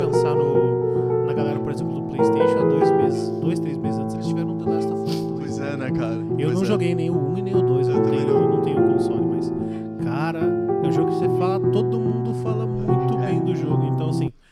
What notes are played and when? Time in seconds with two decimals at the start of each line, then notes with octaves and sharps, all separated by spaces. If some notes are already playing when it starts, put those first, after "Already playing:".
Already playing: B2 G#4 A4
0.13 B2 A#4
0.34 A#4
0.54 B2 A#4
0.81 A4
0.95 B2
1.10 A4
1.36 A2
1.78 E3
2.18 A2 A#4
2.40 B4
2.60 E3 G#4
2.81 G4
3.01 A2 F4
3.42 E3
3.83 A2
4.24 E3
4.66 A2 G4
5.07 E3
5.48 A2
5.89 E3
6.29 B2
6.71 B2
7.12 B2
7.54 B2
7.94 A2 A4
8.28 G#4
8.35 E3 G4
8.76 A2 F4
9.18 E3
9.59 A2
9.99 E3
10.41 A2 F4
10.68 G4
10.82 E3
10.95 F#4
11.23 B2
11.64 B2
12.06 B2
12.47 B2
12.88 C3 F#4
13.29 E3
13.70 C3
14.11 E3